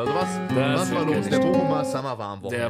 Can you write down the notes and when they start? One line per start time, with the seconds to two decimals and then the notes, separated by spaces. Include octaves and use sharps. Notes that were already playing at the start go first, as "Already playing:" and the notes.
0.06 G#4
0.21 F#3
0.49 C3
0.79 F#3
0.91 D4
1.14 G3
1.32 C4
1.54 C#4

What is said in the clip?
Also was, Das was war los? Der. Bochumer Summer war am Wochenende.